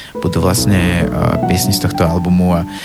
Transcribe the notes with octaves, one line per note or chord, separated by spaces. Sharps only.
A3 B4
B2
B1
B1
A3
B2
E5
F#3 F#5
G2
G1
G5
G1 A5
F#3
G2